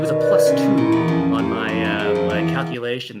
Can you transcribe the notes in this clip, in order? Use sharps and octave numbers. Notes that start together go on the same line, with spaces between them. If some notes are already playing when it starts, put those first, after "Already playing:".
Already playing: B2 D#3
B4 D5
C3 C#4
B2
A#2 E4 G4
E2
F2 C#4
F#2 E4 G4
F2 E4
G2
F#2 G#4
C5
F2
E2 E4